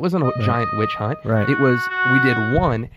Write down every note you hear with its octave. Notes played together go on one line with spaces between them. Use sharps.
D#5
F#4
F#4